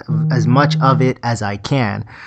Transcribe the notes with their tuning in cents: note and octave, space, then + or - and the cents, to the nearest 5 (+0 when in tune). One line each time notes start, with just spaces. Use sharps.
D#3 +10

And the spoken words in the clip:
as much of it as I can,